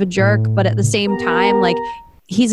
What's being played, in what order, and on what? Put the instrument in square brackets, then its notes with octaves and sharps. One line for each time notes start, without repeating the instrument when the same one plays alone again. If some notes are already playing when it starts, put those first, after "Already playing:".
[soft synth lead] A2
[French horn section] B3 G4 A#4 [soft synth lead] A#5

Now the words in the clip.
a jerk, but at the same time, like he's